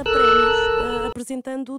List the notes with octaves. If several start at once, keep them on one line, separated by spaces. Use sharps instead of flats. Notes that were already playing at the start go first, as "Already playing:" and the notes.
A4 A#4 E6 F#6